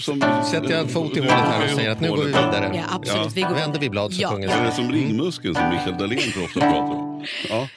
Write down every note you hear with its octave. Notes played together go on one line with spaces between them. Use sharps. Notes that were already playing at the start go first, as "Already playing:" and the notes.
A2 A3 D4
B2 A3 E4 G4
A2 E3 B3 D4 A4
E3 G3 B3
B2 B3 D4
D3 B3 D4 G4
D3 G3 E4